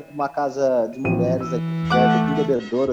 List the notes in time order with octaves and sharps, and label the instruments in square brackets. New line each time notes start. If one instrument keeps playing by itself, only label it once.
[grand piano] A1 F3 D#7
[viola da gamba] E3 [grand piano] E6
[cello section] A3 [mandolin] F#5 D6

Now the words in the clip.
para uma casa de mulheres aqui perto, aqui em Bebedouro,